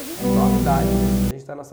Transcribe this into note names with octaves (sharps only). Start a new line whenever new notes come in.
B1 B2 G3 B3
E3 G3